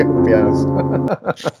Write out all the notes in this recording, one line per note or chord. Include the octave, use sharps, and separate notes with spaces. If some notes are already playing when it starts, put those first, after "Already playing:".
Already playing: F2 C#3 D4 F4 F#4
F2
C#3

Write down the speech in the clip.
penso.